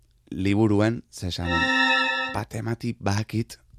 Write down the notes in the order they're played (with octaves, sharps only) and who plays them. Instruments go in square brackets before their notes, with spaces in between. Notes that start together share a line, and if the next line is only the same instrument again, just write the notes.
[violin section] C4 A#5 E6 A6 A#6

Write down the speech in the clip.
liburuen, ze esanon, bat emati bakit